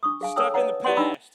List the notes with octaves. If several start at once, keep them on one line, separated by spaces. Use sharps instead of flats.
D4 C#6 D#6
G#4 F5 G#5
A4 C#5 G5 A5 D#6 E6
B4 C#5 D#5 F#5 A#5
E4 G4 B4 D5 F#5 C6
D4 D#4 D#5 G5 B5 E6